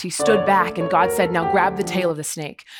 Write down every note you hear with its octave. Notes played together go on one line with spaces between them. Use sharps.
D3 D5
C#5
D5
A3
A3
A3 C#5
D2 A#4
A3 A4
D2 G4
D3
F3